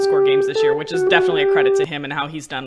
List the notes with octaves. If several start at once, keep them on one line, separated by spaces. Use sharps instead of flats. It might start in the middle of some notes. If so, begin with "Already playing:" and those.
Already playing: G4
A4
F#4
G4
F#4
G4